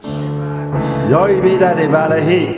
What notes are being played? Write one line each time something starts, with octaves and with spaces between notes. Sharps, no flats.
D2 D3 A3 D4
C#2 C#3 E3 A3
C#2 B2 F#3 A3 D4
D4
E4
A2 E3 G#3 F#4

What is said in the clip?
ယောဂီဒေသတွေပါလေဟိ